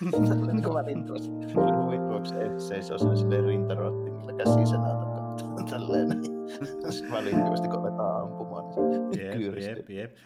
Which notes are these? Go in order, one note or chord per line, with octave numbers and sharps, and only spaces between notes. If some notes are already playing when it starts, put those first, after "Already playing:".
A#2 A3 D#4 A#4
F3 C4 G4 A#4 F5
A2 G3 D4 G4
A#2 A3 D#4 A#4 D5
A#3 D#4 G4
F3 A3 D4
A#3 D4 G4 C5